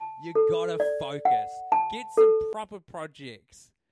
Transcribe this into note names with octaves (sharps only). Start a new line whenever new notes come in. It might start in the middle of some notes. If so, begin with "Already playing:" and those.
Already playing: A5
A4
D5
F#5
A5
A4